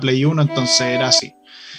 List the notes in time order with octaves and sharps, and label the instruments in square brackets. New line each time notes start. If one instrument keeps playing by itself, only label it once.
[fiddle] E4